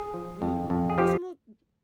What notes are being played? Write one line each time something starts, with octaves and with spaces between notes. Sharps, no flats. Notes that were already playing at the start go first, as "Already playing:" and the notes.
Already playing: G#4
F3
F2
F2
G#4
F3 G4